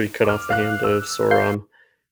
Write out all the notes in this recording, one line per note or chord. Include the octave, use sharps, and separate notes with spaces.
D6 F6
F5 F#6
E6
F5 G6 C7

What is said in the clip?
he cut off the hand of Sauron.